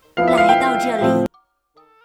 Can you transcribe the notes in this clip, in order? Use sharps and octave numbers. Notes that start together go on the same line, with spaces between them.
F3 B3 E4 F5
E5
F5
G5
A2 F3 C4